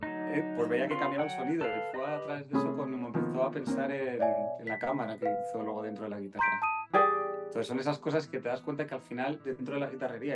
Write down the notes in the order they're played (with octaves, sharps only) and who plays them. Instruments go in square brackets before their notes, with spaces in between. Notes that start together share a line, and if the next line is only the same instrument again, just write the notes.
[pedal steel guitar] F#3 D#4
C4 C#4 F4 B4 C6
F#3 F#5 G5
A4 B4 F5
G4 B4 D#5
[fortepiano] C3 A3 C#4 G#4 B5 D#6
D#3 F3 A#3 B3
A#3 C4 C#4
[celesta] C#5 D5 E5 G#5
B6
B4 F5
A#5 C6 G6 B6 D7
A5 D#6 D#7
[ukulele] G4 G#4 D5 G5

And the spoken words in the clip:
eh, pues veía que cambiaba el sonido y fue a través de eso cuando empezó a pensar en, la cámara que hizo luego dentro de la guitarra. Entonces son esas cosas que te das cuenta que al final dentro de la guitarrería